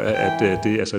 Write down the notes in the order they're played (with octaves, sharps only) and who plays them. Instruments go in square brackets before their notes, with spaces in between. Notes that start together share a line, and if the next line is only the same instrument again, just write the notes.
[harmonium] E3 [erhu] G5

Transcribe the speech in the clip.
jeg, at øh, det er altså